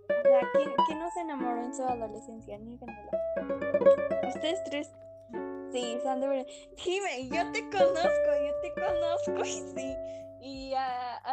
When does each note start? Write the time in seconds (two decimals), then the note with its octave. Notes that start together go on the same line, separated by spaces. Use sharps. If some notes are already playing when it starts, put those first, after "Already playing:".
Already playing: G#4
0.09 D5
0.25 C#5
0.42 B4
0.54 C#5
0.66 C#5
0.78 B5
0.90 A5
1.39 C#4 E4 A4
1.89 G#5
2.88 G#5
3.13 E5
3.36 B4 C#5
3.39 C#4 G#4
3.49 C#5
3.61 D5
3.74 D5
3.81 B4
3.86 C#5
3.98 D5
4.11 E5
4.23 F#5
4.35 E5
5.33 C#4 F#4 A4
5.83 D5
7.31 D4 A4
7.80 C#5
8.04 D5
8.77 D5
9.27 C#4 F#4 A4
9.76 E5